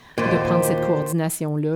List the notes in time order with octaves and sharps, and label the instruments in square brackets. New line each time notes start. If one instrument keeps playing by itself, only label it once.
[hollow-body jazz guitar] D#2 A#2 [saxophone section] F#4 G4 C5